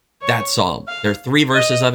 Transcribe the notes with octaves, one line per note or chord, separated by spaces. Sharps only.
C#5
F5
D#5